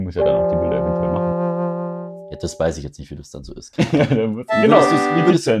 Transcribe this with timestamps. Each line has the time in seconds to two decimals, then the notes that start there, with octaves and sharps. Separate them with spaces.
0.19 F3 G4 D5 G#5
4.50 E5 A5
4.70 B3 D4 G4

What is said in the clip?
musst ja dann auch die Bilder eventuell machen. Ja, das weiß ich jetzt nicht, wie das dann so ist. Ja, dann Wie genau. würdest wie würdest du,